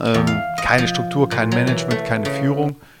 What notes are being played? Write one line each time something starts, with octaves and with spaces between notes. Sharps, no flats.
E2
F5
D#5
F3
A#2
F#3
E3
A3
C#3